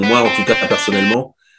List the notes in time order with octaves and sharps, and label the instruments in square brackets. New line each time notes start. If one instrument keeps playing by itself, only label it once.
[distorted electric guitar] B3
C4
C4
D4
C4